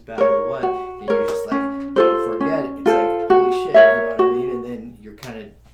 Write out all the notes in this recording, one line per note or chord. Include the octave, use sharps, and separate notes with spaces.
A#4 C#5
F#4
A#4 C#5
C#4
F4 A4 C5
C#4
F4 A4 C5
F#4
A#4 C#5 E5
F#4